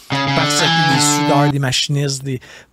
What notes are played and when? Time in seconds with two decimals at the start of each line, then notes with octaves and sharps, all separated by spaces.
0.12 C#3
0.28 C#3
0.39 D3
0.59 F3
0.65 E3
0.91 D3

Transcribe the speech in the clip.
parce que des soudeurs, des machinistes, des,